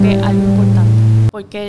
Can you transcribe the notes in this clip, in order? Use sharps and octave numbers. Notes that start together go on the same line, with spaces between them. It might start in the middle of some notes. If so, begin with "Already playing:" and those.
Already playing: A2 G3
A2